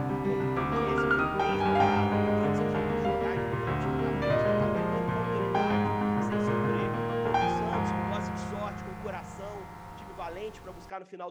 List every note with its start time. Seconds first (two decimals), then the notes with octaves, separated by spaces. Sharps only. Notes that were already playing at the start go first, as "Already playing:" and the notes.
Already playing: C2 D3
0.09 G3
0.25 G3
0.40 C2
0.56 D2 D6
0.72 A#3 D6
0.87 C3
0.98 F6
1.03 A#3
1.11 F6
1.18 D#3 D#6
1.34 G3
1.39 G5
1.49 G2
1.60 G#5
1.65 G2
1.75 F5
1.80 G#2 G5
1.96 G#2
2.12 G#3
2.27 G#3
2.43 D3
2.58 A#3
2.74 D#2
2.89 A#3
3.05 G3 F5
3.21 A#3
3.36 A#2
3.52 A#2
3.67 D2
3.83 C3
3.99 A#3
4.13 G3
4.22 D5
4.30 A#2 D#5
4.45 G#3
4.60 A#2
4.76 F3
4.92 A#3
5.08 A#2
5.23 A#3
5.38 G3
5.54 G#3 G5
5.70 G#2
5.85 G#2
6.01 G#2
6.16 A#2
6.32 G#3
6.47 A#2
6.64 A#2
6.79 D#3
6.94 A#3
7.10 A#3
7.25 D#2
7.34 G5
7.41 F3 G#5
7.56 A#3
7.72 G#2